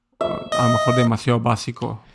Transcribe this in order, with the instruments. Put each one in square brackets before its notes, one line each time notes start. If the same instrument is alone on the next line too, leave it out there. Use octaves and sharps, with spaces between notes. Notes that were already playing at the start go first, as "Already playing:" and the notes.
[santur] E5
[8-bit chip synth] D#5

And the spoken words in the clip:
a lo mejor demasiado básico.